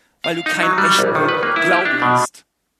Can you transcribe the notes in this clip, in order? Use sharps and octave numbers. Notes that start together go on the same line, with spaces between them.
F5
D#4
F#3
G3
A#1
D#3
B4
A#3
E4
G4
D4
B2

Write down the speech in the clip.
weil du keinen echten Glauben hast.